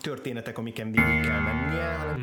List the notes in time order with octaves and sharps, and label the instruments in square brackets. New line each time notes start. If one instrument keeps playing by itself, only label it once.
[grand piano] D#2 [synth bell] C7 C#7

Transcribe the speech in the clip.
történetek, amiken végig kell mennie, hanem Hmm.